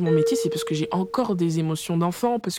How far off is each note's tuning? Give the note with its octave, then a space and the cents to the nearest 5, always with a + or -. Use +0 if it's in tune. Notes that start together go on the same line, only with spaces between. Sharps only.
A#4 -25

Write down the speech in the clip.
mon métier, c'est parce que j'ai encore des émotions d'enfant, parce